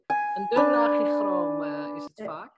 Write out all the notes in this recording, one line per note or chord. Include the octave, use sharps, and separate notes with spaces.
G#5
D4 B4